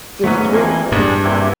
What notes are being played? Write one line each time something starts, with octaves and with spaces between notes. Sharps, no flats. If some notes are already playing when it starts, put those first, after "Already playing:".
E2 G#2 F#3 A3 B3 C#4
F2 E3 A#3 G#5
G2 G3 G#3 D4
A#1 C3 E4 G4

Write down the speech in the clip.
the Twitterverse.